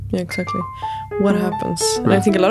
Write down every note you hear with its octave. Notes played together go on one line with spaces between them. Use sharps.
C7
D6
C6
A5
G#4
G#3
A5
A4
B3
F#5
E4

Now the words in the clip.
yeah, exactly. What happens? And I think a lot